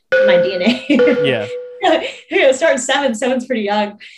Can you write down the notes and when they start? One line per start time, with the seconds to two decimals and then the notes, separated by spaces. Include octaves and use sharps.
0.12 C5
0.99 B4